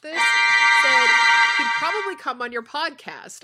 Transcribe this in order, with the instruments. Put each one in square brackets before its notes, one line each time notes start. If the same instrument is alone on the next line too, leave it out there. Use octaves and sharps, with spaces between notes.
[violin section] A#5 D6 F6 G6 B6 C7